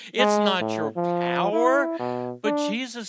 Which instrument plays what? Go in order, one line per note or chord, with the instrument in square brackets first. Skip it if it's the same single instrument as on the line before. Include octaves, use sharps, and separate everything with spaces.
[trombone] G#3
A2
F3
E4
B2
D4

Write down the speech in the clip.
it's not your power, but Jesus